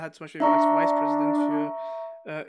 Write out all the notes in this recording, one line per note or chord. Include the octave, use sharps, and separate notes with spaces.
D4 E5 A#5 C#6